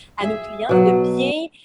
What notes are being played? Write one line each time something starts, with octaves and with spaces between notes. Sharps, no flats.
G#4 E5
B2 F#3